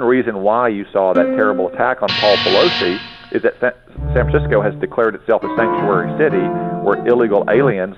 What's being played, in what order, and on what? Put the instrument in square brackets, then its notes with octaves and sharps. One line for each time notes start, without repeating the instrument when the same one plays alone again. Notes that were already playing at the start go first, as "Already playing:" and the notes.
[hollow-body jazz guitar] C4
[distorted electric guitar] A#3 F#4
[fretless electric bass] C2 [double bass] D3
[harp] D#4 C#5 B5
A3 C4 D4 E4 F4 A4
D#3 E3 A3 C4 G#4
F3 A3 E4 F4
F#4
D2